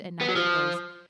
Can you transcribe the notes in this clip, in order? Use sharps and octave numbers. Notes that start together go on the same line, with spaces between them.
B3
F#3
F3